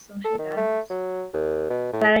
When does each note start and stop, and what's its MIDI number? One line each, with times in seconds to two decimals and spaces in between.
0.24 0.37 69
0.39 0.52 51
0.57 0.80 57
0.90 1.25 54
1.33 1.66 39
1.70 1.90 47
1.93 2.08 45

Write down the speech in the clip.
são chegados para